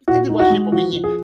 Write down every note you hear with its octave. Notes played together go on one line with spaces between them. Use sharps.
A#2 F#4
D#4
F#4
G#3
F3 F#4
F3
G#4